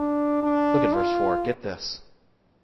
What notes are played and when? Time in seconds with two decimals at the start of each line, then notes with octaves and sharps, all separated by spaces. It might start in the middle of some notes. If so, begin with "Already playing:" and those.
Already playing: D4
0.43 D4
0.94 F4